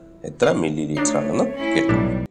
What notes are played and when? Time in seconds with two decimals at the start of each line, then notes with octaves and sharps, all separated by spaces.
0.43 F5
0.95 A3 D4 D#4 C#5 C7
1.56 C#4 E4
1.89 B1 A2 G3 D4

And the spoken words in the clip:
എത്ര മില്ലി ലിറ്റർ ആണെന്ന് കിട്ടും.